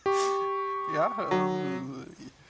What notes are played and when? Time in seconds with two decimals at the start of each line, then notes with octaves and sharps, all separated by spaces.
0.06 G4 C#6
1.31 F#3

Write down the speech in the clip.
ja, also,